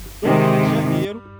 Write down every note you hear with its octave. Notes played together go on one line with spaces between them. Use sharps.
C3 D#3 G#3